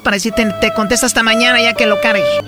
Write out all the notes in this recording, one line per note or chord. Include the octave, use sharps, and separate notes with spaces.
E5
E5
D5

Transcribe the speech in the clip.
Para decirte, te contesta hasta mañana ya que lo cargue.